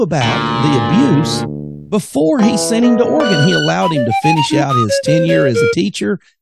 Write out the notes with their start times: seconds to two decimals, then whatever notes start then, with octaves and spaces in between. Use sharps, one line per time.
0.22 D2 A#2
2.39 E3 C4 G#4
2.81 A#3 B3 A4 D#5
3.20 D5 F#6
3.82 B5
3.95 D5
4.09 G5
4.23 G#5
4.36 A#5
4.50 D#4
4.69 D#6
4.89 C#5
5.05 C5
5.28 C#5
5.54 A#4